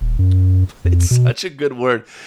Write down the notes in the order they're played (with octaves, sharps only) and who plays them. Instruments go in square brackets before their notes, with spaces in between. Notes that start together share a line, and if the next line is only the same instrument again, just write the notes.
[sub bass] D#1
F#2
F2
B2